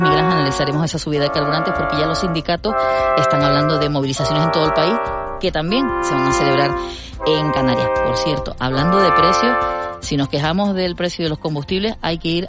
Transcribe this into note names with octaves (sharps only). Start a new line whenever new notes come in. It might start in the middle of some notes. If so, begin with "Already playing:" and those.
Already playing: A#3 C#4 F#4
C#4 E4 A4 D5 F5
D4 G4 C5 E5 G5
D4 G4 A#4 C#5 E5
G3 C4 F4
D#4 G4 C5
C4 F4 A4 D5